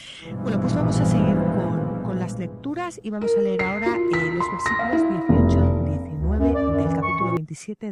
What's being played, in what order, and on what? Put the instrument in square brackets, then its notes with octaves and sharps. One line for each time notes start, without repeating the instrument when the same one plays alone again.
[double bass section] A#1 G2 B2 E3 F3 G#3
[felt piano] A#4
C7
F4
B6
C6
A#6
F5
E4
F1
[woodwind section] D2
F#2
D5
F#2
E3
C#6
A#2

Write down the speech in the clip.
Bueno, pues vamos a seguir con, con las lecturas y vamos a leer ahora eh, los versículos 18-19 del capítulo 27